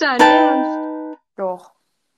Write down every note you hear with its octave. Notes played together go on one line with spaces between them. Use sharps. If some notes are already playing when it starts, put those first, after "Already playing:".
D#4 B4 G5 A5